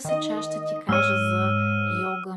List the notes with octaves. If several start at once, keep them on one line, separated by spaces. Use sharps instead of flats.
D#3 D#5
G#2 G#3 C#5 E6 F6 D#7